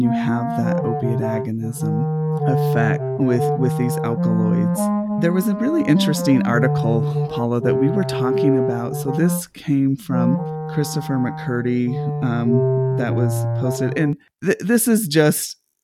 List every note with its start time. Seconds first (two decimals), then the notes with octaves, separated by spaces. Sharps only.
0.02 A#3
0.62 F3
0.76 D#3
0.81 D3
1.01 C3
1.20 C3
1.59 D3
1.79 D#3
2.38 D3
2.97 C3
3.18 C3
3.37 D3
3.57 D#3
4.16 F3
4.76 G#3
5.05 G#3
5.94 G3
6.13 F3
6.33 G3
6.52 D3
7.12 D3
7.26 D#3
7.56 C3
8.89 D3
9.04 D#3
9.19 F3
10.08 F3
10.37 D#3
11.85 D3
12.45 C3
13.04 A#2
13.62 C3
13.78 C3
13.93 D3